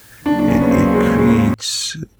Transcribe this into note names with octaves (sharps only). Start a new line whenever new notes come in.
D#2 C#3 F#3 D4
D4
C#4
B3
C4
G#3
G#3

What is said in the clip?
it, it creates